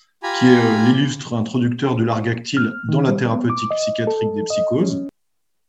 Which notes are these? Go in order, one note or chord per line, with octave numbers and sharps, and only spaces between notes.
F4 G4 G#5 A#5 B5
F6
D#3
G3
B3
D6
D#5
A4
D#5
C#4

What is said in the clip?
qui est euh, l'illustre introducteur de l'argactyle dans la thérapeutique psychiatrique des psychoses.